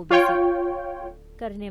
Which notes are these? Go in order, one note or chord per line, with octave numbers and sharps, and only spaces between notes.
F4 C#5 G5